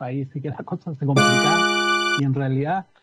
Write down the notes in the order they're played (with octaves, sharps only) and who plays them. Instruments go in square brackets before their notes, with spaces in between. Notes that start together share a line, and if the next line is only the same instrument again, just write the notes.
[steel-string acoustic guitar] G#3 F4 [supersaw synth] D6 F#6